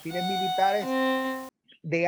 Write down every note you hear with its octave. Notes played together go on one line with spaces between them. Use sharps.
F#5
C4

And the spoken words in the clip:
fines militares de